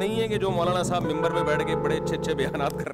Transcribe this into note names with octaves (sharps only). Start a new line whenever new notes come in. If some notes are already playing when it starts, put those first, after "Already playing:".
Already playing: F#3 A4
B2
C#2
C#2
F#3
B2
F3 B4
A4
D3 B4
A4
D2
D2 G#4
F3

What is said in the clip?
نہیں ہے کہ جو مولانا صاحب ممبر پہ بیٹھ کے بڑے اچھے اچھے بیانات کر